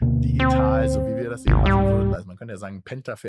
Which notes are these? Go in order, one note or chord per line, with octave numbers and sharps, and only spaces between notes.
D2 B2 A#3
C4
G#1 D#2 C3
C2 G#2 G3